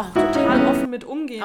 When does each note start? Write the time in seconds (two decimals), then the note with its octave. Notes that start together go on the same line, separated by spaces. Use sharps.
0.15 G#2 E4 F#4
0.35 C#4 D#4
0.45 E3 G3
0.54 B3 C#4